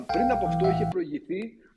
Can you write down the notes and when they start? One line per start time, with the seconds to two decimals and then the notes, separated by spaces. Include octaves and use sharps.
0.09 B1 F5 G5
0.28 B1
0.46 E3
0.64 A2 E5 F#5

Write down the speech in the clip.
Πριν από αυτό είχε προηγηθεί